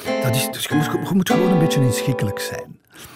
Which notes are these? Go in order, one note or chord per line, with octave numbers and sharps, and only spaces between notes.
G#3 A3 C4
A#2 D3 G#5
A3 B3 C#4 G4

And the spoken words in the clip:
dat is, dus je moet, je moet gewoon een beetje inschikkelijk zijn.